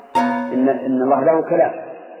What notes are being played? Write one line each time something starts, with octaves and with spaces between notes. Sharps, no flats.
B3 C#5 F5 A#5